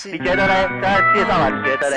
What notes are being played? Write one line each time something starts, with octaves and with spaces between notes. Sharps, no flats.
C3
F#5
G3
B2
E5
A#3
G#2
D4
D5